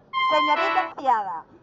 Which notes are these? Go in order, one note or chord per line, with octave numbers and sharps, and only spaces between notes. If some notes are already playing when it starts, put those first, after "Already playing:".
C6
D4 E4 F#4 E5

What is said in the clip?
señorita Ciada,